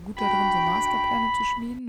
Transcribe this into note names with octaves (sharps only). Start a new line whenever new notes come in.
B2 D4 F#4 G5 B5